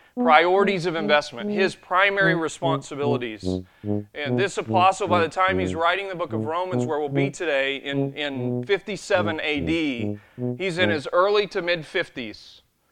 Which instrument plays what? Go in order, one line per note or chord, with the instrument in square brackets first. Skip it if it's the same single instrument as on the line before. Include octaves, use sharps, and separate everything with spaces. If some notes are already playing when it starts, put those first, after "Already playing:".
[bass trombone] B3
A3
G#3
G#3
E3
C#3
B2
F#2
G#2
B2
A2
G#2
F#2
A2
B2
C#3
C#3
B2
G#2
E2
G#2
B2
G#2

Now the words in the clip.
priorities of investment, his primary responsibilities. And this apostle, by the time he's writing the book of Romans, where we'll be today in, in 57 AD, he's in his early to mid 50s.